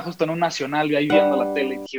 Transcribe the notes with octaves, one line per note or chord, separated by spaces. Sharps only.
G2 G3 F#5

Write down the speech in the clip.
justo en un nacional y ahí viendo la tele y dije,